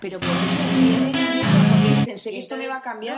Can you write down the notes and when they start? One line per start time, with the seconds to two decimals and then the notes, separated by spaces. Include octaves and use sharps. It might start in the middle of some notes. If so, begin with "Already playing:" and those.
0.23 B1 F2
0.72 C4
1.15 E4
1.43 G#2 B2 D#3 F#3
1.87 C#3 C#4